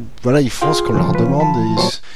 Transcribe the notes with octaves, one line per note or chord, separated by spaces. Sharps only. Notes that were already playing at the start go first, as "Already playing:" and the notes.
F4 G#4 F5 G5
C2 C#3 E3 F3 A3
C#4 B4
A5 B5
A#2 F#3 G3 C5 C#5 A5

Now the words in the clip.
voilà, ils font ce qu'on leur demande